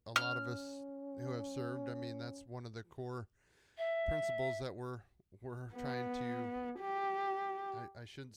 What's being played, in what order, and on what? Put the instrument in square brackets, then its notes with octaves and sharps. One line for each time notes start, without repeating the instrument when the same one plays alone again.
[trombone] C#4 [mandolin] F6
[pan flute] E5
[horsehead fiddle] B3
G4